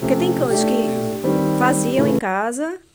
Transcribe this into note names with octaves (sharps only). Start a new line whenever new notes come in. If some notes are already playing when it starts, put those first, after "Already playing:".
Already playing: C3 F3 A3 C#4
A3 D4 G4
D#3 G3 C4
C#3 E3 A3